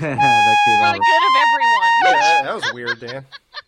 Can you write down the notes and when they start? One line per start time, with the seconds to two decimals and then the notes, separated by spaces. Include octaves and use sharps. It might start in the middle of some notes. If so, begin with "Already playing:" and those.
0.18 G#5
1.00 A#5
1.20 C6
1.41 A#5
1.60 A#5
1.77 C6
1.81 A#5
2.02 F#5
2.14 A#5
2.21 G#5